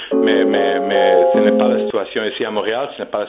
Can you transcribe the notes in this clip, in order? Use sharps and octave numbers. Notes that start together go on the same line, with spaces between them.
A#3 C#4 F#4 A4 C#5
G#4 C#5 F5
G4 C5 F5 G#5
A3 C4 F4 G#4 C5
G#4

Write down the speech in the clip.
Mais, mais, mais ce n'est pas la situation ici à Montréal, ce n'est pas la